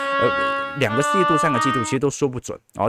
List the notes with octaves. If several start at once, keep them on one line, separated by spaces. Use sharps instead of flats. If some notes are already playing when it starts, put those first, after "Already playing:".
Already playing: C#4
D4
D#4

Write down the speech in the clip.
呃两个季度、三个季度其实都说不准啊。